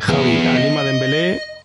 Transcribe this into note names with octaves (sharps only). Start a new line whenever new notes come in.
B3 G#4
D#5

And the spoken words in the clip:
Javi, Alima Dembélé